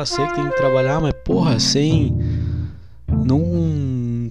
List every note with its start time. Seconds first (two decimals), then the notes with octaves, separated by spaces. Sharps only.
0.12 F4
0.50 C5
1.30 C3 F#3 A3 C4
1.90 G1 E2 A#2 D3
3.08 D#1 E2 C#3 A3
3.26 F#1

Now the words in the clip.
eu sei que tenho que trabalhar, mas, porra, sem. Não,